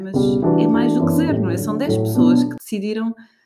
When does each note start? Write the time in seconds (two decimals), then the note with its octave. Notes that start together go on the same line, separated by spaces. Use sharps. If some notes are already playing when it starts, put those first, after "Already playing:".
0.14 C#2 B2 G3
0.42 E3 G3 D4 F#4 B4
0.71 E3 A3 D4 F#4
0.99 F#2 E3 B3 D4
1.29 A2 G3 C#4
1.57 D3 F#3 A3
1.86 A2 F#3 A3 E4
2.15 B2 F#3 B3 D4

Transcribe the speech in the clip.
Mas é mais do que zero, não é? São 10 pessoas que decidiram